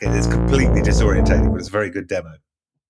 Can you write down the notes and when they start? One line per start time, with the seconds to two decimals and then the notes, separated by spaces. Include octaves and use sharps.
0.05 A#1
0.62 A1 D2
1.18 C#2 G2 A3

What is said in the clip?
it's completely disorientating, but it's a very good demo.